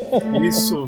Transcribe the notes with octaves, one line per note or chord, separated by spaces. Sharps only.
A3